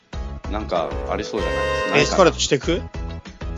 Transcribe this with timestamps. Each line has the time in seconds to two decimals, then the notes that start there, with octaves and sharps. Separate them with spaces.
0.70 C#2 G2 B3 A4
1.37 G#3 C5 A#5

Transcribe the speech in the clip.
なんかありそうじゃない？ないエスカレートトしていく？